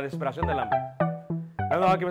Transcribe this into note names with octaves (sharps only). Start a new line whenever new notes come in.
E3
E2 A5
G5
F#5
C3 E5 G5
E3 D5 F#5
E3
G2 F#5
E5
D5
E3